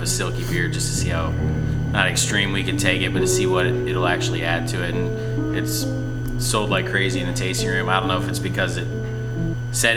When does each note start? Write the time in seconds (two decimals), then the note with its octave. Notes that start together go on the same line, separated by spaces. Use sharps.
0.06 F#3
0.50 D#3
0.95 E1
1.39 D#2
1.83 C4
2.28 A3
2.71 G2
3.16 F#3
3.60 B2
4.04 E4
4.48 B2
4.93 A3
5.37 D#4
5.81 C4
6.26 B2
6.70 F#3
7.14 C4
7.59 A3
8.03 G2
8.46 F#3
8.91 A3
9.36 E3